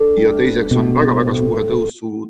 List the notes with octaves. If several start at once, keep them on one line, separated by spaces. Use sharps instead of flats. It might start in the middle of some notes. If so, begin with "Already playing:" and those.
Already playing: D4 A4
G3
B4
B2 G4
C4
A2
A2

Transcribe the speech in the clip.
ja teiseks on väga-väga suure tõusu